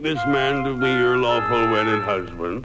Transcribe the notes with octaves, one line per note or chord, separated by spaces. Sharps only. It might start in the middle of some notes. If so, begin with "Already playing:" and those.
F5 C6
D4 F4 F6
G#4 A5 E6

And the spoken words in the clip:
this man to be your lawful wedded husband?